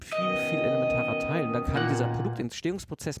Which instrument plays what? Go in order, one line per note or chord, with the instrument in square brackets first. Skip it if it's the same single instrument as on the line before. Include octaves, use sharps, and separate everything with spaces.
[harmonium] F#2 B2 D#3 [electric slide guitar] D#5
[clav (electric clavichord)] A#2 A#3 F#5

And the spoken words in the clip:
viel, viel elementarer Teil. Und dann kann dieser Produktentstehungsprozess